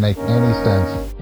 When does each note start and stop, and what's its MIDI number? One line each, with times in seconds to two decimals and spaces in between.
0.18 1.03 58
0.18 1.03 61
0.18 1.03 63
0.18 1.03 70